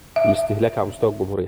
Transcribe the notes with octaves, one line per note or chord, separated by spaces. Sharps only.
E5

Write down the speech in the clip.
والاستهلاك على مستوى الجمهورية.